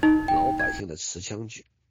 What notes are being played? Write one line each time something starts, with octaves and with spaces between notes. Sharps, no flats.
D#4
G5
G#6